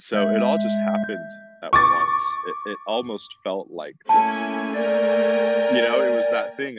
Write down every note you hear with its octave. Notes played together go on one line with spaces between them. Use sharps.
G#3 E5 G6
C#6 D6 A6
A3 A#3 C#4 E4 G#5 A5
A#4 D5 G5 G#5